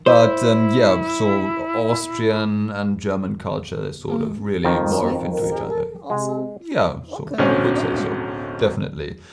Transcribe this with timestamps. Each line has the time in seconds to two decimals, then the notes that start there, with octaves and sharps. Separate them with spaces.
0.06 E4 C5
4.64 F2 D#3
5.32 A#4
6.10 C3 G#3
7.38 D1 B1 D3 C4 C#4